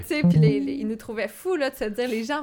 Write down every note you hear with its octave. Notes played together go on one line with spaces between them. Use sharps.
F3
D#3
C#4